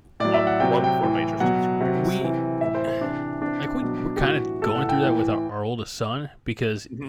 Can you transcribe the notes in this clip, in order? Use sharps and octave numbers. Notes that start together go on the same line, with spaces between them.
A2 F#3 D5
E5
F#5
C3 F#3 G5
G5
A2 E3
B2 F#3 F#5
C3 F#3
C3 E3
A2 E3 E5
C5
C5
C3 E3 D4
C3 E3 D4
B2 F#3
G4
A2 E3 F#4
A2 E3 A4
F#5
G5
A2 E3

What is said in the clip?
long long before my interest in superheroes. We like we we're kind of going through that with our, our oldest son because Mm-hmm.